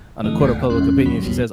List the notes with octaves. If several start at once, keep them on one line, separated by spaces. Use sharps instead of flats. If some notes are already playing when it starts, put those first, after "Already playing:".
F2 D3 E3 A3 D#5
G1 E2 D5
E2 G#2 C#4 C6 F#6
D2 D#3 F#3 C#5 B5 B6
A1 E2 B2 G3